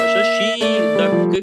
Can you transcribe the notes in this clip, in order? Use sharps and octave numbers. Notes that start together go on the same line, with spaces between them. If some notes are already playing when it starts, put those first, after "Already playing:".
Already playing: A#3 E5
A3 D5
G3
F3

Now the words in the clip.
așa, și dar cred